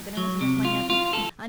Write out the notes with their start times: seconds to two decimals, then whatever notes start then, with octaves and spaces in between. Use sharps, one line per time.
0.17 F#3
0.41 C3
0.65 F4
0.90 F4
1.13 A4